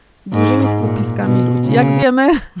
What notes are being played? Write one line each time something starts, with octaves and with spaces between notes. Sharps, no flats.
G#2
A#2
B2
C#3